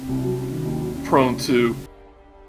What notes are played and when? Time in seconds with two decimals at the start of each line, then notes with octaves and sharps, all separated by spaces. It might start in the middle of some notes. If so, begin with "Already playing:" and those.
Already playing: C3
0.09 C2
0.23 F#3
0.37 C#4
0.51 D#3
0.65 D#2
0.80 F#3
0.93 C#4
1.08 A#2
1.22 C2
1.37 C#3
1.50 F#3